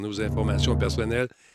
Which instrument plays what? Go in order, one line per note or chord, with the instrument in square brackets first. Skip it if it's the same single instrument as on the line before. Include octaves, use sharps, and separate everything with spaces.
[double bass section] D#2 G#2 C#3